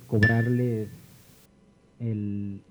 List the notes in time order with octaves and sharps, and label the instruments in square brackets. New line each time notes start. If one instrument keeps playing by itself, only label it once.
[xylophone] A6